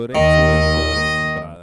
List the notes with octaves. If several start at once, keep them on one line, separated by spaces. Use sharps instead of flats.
D#2 D#3 D#5